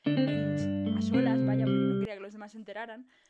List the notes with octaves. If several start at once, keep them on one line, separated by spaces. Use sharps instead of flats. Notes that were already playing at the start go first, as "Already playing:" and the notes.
D3 D4
C4
D4
G2
G2
A3
C3 C4
C2
G3